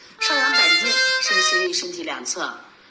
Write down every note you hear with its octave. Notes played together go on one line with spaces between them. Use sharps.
A4
F5
C5
D#5